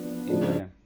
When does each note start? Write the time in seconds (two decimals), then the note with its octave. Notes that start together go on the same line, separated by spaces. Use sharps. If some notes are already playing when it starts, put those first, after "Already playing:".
Already playing: F3 B3 D4
0.30 C#3 F3 G#3 D4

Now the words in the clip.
in de,